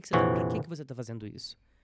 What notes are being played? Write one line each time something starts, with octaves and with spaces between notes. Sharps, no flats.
A#1 F2 C3 E3 F#4 C#5